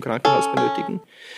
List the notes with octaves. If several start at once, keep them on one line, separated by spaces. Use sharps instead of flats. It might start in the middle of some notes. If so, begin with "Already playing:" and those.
C#4 A4
C#4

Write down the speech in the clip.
Krankenhaus benötigen.